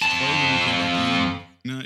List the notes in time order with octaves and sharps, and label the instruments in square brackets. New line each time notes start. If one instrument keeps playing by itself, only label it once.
[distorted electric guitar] F2 A5